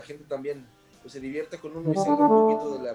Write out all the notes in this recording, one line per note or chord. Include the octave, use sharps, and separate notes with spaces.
D#3
G3
D4
D4
A3